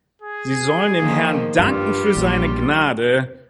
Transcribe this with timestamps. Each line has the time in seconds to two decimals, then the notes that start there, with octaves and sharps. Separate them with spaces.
0.22 G#4
1.00 D#3 F3 A#3
1.59 G2 G3 F4
2.17 A#1 F4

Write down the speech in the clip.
Sie sollen dem Herrn danken für seine Gnade